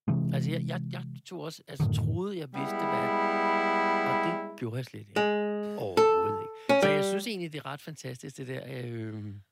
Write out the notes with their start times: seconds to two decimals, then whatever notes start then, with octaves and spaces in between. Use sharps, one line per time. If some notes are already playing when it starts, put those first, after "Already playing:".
0.08 C3 E3 G#3
1.80 F#2 A2 D3 D#3
2.54 G3 G#3 B3 E4
5.16 G#3
5.97 A4
6.69 C#4
6.82 G3